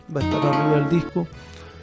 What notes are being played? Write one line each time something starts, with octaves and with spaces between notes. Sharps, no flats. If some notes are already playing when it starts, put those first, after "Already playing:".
D#4
A3
F3
C#4